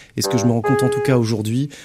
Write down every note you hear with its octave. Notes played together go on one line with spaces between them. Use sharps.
G2
G#4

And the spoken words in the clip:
et ce que je me rends compte en tout cas aujourd'hui,